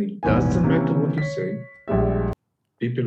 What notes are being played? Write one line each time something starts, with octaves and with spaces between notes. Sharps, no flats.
D#1 G#1 E3 B3 G#5
C3 E3 A#3 C#4
C#5 B6
A#1 G3 G#3 E5